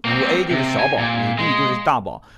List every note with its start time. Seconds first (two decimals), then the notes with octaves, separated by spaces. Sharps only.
0.05 A#3 C4
0.51 C3
0.79 G#5
0.98 A#2
1.38 G#3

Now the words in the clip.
五 A 就是小保，五 B 就是大保，